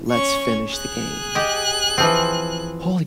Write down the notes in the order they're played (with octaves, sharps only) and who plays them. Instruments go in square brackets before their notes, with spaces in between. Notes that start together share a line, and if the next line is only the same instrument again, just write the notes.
[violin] C#4 C#6
G#4 F#6
[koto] G4 D#5
E3 F3 C4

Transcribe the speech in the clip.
let's finish the game. Holy